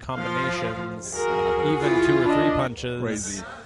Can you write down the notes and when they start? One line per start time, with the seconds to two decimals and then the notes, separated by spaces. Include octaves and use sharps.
0.16 F3 F5
1.16 F#4 G#4 A#4
1.82 E3 E4 F4
2.25 D4 D#5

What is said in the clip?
combinations, Ah, even two or three punches, crazy.